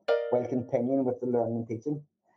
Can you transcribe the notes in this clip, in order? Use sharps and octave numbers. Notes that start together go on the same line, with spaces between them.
A#4 D5 D#5 F5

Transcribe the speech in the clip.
while continuing with the learning and teaching.